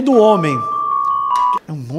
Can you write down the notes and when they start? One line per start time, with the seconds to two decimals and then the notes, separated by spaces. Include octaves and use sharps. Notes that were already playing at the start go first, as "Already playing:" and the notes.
0.13 D6
0.32 D6
0.52 D6
0.72 C#6
0.92 C#6
1.10 C6
1.31 B5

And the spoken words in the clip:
do homem. Um